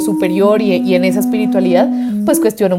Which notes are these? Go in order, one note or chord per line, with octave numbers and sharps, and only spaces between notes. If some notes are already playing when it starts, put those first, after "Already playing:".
Already playing: D#4
A3
B3
G#3
E4